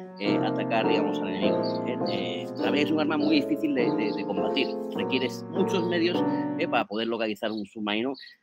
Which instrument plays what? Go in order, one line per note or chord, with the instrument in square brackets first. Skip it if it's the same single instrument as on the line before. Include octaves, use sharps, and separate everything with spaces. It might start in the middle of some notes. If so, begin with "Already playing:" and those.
Already playing: [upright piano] F#3
C3 F3 A#3 D#4
F3 A3 D4 F#4 A#4
A#2 F3 G#3 C4 E4
B2 G#3 C4 F4
A#2 G3 B3 D4
G#3 C#4 E4 A4
D3 F3 A#3 D#4 G#4
A3 C4 F4 G#4
A#2 F#3 B3
A#2 F#3 A3
C#3 F#3 B3 D4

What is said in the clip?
eh, atacar, digamos, al enemigo. también es un arma muy difícil de, combatir. Requiere muchos medios para poder localizar un submarino